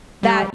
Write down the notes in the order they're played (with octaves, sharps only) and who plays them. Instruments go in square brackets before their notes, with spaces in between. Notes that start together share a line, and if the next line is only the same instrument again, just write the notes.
[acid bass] G3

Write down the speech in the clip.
that